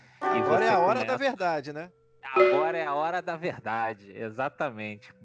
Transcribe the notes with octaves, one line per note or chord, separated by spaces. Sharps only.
D4 F#4 G4 D5
F#4 D5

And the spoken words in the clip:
Agora é a hora começa... da verdade, né? Agora é a hora da verdade, exatamente.